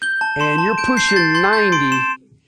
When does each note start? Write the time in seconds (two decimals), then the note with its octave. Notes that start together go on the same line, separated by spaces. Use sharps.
0.02 G6 G7
0.21 A5
0.40 C6 E7
0.58 A5
0.78 G6 D7
0.97 G6 C7
1.09 G6
1.16 C6 A6
1.35 C6 G6
1.53 G6 A6
1.72 C6 D7
1.92 C6 E7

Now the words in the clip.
and you're pushing 90